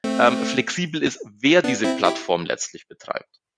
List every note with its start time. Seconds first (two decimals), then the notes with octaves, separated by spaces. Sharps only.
0.04 A3 C4
1.64 B3 D4
1.84 C4 E4
2.04 E4 G4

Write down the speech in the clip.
ähm, flexibel ist, wer diese Plattform letztlich betreibt.